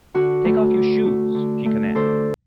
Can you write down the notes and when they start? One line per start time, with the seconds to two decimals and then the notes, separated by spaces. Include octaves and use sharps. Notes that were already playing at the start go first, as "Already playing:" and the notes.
0.14 D3 F#4
0.45 A3
0.74 D3
1.05 A3
1.35 D3
1.66 A3
1.95 D3 A4 C5